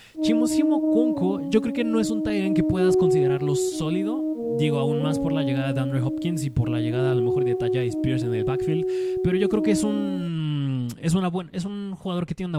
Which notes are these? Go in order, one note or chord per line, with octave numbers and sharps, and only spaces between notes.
D#4
D#4
D#4
C#4
D#4
D#4
F#4
F#4
D#4
A#3
C#4
C#4
D#4
D#4
F#4
F#4
D#4
F#4
D#4
C#4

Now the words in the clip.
Chimosimo Conco, yo creo que no es un Tyrant que puedas considerarlo sólido, digo, aún más por la llegada de Andrew Hopkins y por la llegada a lo mejor de Tajay Spears en el backfield, pero yo creo que es un es una buena es un jugador que tiene una